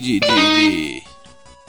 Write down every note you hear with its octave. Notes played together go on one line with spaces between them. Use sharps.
D5
B4
D#4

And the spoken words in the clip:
de, de, de-